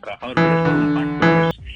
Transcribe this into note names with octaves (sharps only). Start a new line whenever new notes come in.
E3
D3
E3